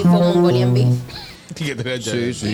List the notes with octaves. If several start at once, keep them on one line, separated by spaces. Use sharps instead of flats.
F3
F3
F3
B2